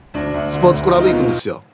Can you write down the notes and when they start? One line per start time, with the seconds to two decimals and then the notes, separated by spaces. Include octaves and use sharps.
0.14 D2 D4
0.34 D2
0.53 D3
0.73 D2
0.91 B1 F4
1.00 D#4
1.08 B2 F4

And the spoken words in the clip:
スポーツクラブ行くんですよ。